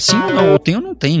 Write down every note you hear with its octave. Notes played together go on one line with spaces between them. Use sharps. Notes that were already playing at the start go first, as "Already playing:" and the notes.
F#3
F#3
G3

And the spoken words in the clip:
Sim ou não? Ou tem ou não tem?